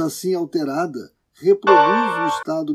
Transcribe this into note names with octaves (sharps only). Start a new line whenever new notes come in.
A#4 C5 D5 A5 C#6 F#6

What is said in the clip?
assim alterada, reproduz o estado